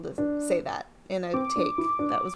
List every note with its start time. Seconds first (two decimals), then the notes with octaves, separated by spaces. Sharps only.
0.18 D4
1.34 C4 D6
1.56 D4
1.78 E4
1.99 D4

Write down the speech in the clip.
to say that in a take that was